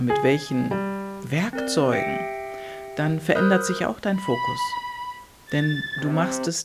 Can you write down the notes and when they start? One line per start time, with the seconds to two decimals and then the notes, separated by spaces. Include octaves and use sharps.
0.10 G#4
0.71 G3
1.53 C4 A#4 D5
1.92 G4 E5 G5 A#6 C#7 D7
3.35 A#4 C5 B5 D#6 F#6 G6
4.16 B5
5.52 A6
6.06 C3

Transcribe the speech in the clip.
mit welchen Werkzeugen, dann verändert sich auch dein Fokus. Denn du machst es